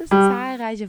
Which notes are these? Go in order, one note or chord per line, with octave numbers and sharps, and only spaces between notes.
G3